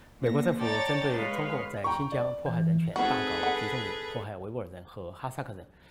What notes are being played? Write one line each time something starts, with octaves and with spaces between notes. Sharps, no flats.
A#2 A#6
C#5 D5 G5 A5 A#5 A6
G#3 B4 C#5 F5
G5 A#5 C#6
D5
E3
A3 C4 D#4 F#4 G#4 A4 B4
F#5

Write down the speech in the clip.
美国政府针对中共在新疆迫害人权、大搞集中营、迫害维吾尔人和哈萨克人，